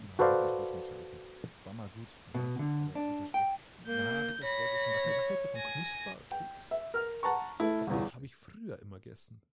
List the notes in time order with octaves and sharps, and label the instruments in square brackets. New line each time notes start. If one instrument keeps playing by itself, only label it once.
[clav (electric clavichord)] F#4 A4 B4 C5 D5 F5
[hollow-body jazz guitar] B2
D3
D4
G5
[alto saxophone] A#3 [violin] G6
[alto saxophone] C#5 [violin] B5 A#6
[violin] G#5 A#6
[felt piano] G5
E5
A#4 F6
F#5 A5 A#5 C#6
A3 E4
G1 E2